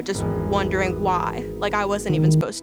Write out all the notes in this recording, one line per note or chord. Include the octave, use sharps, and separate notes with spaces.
G#1 E2
D#6
D#3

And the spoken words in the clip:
just wondering why, like I wasn't even supposed